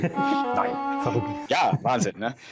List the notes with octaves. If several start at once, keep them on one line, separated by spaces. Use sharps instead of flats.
C#4
B3
C#4
D4